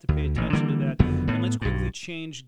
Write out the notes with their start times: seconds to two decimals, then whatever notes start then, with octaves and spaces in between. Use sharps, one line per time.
0.09 D2
0.36 A1 A#2
0.53 D3 E3 G3 A#3
0.99 F#1 F2 D3 B3
1.28 A2 B3
1.61 B1 G2